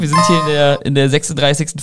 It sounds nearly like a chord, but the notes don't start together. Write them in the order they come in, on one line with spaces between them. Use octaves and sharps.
C6 A5 D#5